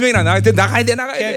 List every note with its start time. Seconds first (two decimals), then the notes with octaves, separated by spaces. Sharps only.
0.15 G#2 G#3 A3 C4